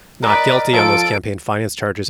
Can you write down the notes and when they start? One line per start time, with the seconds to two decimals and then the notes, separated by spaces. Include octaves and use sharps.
0.22 A#4 B4 D5 D#5
0.73 F3 A4 D7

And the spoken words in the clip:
not guilty on those campaign finance charges.